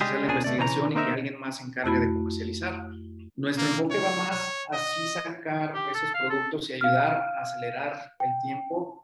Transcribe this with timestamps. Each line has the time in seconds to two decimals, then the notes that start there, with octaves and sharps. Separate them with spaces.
0.01 G3 G#3 G4 G#4
0.28 D2 A#2 D4 G#4 G#5
0.44 B2 A3 D5
0.58 C#3 E3 C#4 D#5 A#5
0.95 A#3 C4 D#4 A#4 E5
1.84 F2 A3 E4 F#4 B5
3.57 A#3
3.90 C#5
4.31 C#5
4.73 D#5
5.74 G4
5.95 A4
6.14 F5
6.30 A4
6.81 F5 F6
8.20 G5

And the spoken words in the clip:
hacer la investigación y que alguien más se encargue de comercializar. Nuestro enfoque va más así sacar esos productos y ayudar a acelerar el tiempo